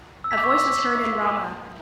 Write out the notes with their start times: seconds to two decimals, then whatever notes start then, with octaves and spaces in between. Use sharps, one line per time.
0.24 E6
0.31 B6
0.37 D6
0.44 C#6
0.50 E6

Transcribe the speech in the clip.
A voice was heard in Ramah,